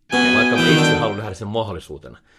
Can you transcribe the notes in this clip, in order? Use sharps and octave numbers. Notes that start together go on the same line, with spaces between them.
B2 G#5
E3 G5
D#3
D3